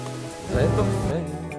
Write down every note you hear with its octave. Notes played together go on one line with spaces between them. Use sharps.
C#2 A2 G3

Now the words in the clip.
zijn toch ver